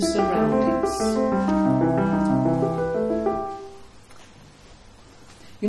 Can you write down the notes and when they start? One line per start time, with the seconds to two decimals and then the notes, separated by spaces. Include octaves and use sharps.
0.02 E4
0.18 G4
0.35 A3
0.52 C4
0.67 E4
0.83 G4
1.00 A3
1.16 C4
1.32 G3
1.48 D#4
1.65 C3
1.81 E3
1.98 G3
2.13 D#4
2.30 C3
2.45 E3
2.62 G4
2.78 B4
2.94 A3
3.10 E4
3.26 G4